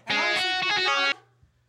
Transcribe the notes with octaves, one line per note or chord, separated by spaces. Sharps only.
G#3
F#4
F#4
G#4
F#4
C#4